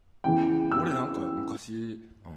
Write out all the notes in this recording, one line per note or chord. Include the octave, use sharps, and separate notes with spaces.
E2 C#3 E3 G5
E6